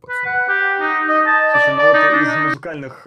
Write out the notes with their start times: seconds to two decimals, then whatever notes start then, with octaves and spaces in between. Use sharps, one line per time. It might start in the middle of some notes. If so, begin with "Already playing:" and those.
0.09 B4
0.26 F#5
0.49 G4
0.80 D#4
1.09 D#5
1.26 A5
1.54 D5
1.78 D5
1.94 D#4
2.13 D4
2.26 D#4